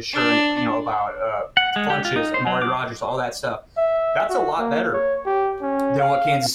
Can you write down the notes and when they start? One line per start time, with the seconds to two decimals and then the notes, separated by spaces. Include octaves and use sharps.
0.13 D4
1.57 F#5
1.76 G#3
1.90 G4
2.05 F4
2.16 D#4
2.34 C5
2.47 F#3
2.62 D6
3.78 E5
4.29 F#4
4.58 A#3
4.93 C#5
5.25 G4
5.62 C#4
6.00 F5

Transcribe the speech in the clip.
sure, you know, about uh, Funchess, Amari Rodgers, all that stuff. That's a lot better than what Kansas